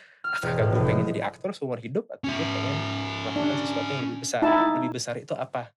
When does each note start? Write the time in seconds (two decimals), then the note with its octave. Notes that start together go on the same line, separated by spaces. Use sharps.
0.24 F6
0.43 E1
0.59 A2
0.72 F1
0.85 G#3
2.24 C#4 E5
3.36 D4
4.42 D#4 E4 A5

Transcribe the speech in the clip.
Apakah gue pengen jadi aktor seumur hidup atau gue pengen melakukan sesuatu yang lebih besar. Lebih besar itu apa?